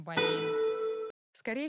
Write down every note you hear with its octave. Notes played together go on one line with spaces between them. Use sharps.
D#4 A4 B4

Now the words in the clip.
Болейн. Скорее